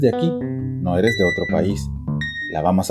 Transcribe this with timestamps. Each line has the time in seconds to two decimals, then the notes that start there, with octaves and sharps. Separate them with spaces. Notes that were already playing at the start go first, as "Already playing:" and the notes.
0.13 B3
0.41 C3
1.07 B6
1.49 G2
1.70 C#2
2.08 D2
2.21 A#6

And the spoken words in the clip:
de aquí, no eres de otro país. La vamos